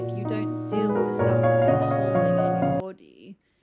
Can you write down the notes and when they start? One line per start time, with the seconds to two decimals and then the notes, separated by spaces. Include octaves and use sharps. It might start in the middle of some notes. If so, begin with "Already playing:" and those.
Already playing: A#2 F#4
0.25 D#4
0.72 G#3 G#4
0.89 B4
0.95 F#4 A#4
1.19 A#2 A#4 C#5
1.43 C#5 F5
1.62 F5
1.67 C#3 D#5 F#5
1.82 D#5
1.91 C#5 F5
2.14 F3 C#5 F5
2.38 D#5 F#5
2.62 C#3 C#5 F5